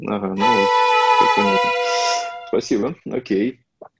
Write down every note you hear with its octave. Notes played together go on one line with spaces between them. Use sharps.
A4 B4
F5